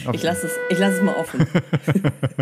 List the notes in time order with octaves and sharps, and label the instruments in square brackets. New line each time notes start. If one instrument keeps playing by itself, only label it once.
[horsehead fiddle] B4